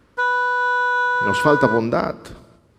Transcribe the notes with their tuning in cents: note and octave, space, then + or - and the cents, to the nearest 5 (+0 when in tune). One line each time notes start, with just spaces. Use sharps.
B4 -5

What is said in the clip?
Nos falta bondad,